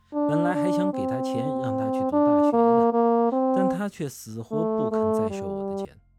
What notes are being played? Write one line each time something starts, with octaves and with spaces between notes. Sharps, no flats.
D4
D4
C4
D4
A#3
A#3
C4
A3
A3
G3